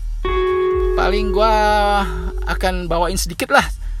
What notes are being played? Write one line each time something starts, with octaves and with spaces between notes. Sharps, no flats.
F#4 G#4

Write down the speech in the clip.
paling gue akan bawain sedikit lah